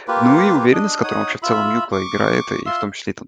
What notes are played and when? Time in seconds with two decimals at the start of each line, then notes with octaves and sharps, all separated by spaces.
0.08 A#3 F4 G4 B4
0.73 D4 D#5
1.03 D#4 C#5 F#5 D#6
1.43 F4 E5 B5
1.92 C#6 D6
2.66 F4 E5 C6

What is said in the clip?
Ну и уверенность, с которой вообще в целом Юкла играет, и в том числе там